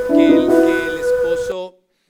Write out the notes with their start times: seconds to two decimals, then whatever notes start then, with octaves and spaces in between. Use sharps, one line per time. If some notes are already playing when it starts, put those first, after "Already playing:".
Already playing: B4
0.09 D4 E4
0.28 D#4 F4
0.48 E4 F#4 B4